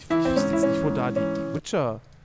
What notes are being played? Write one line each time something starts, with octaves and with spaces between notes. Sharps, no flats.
E3 E4
C4
G#2 C#4
E4
E3 C#4
G#2
E3 C#4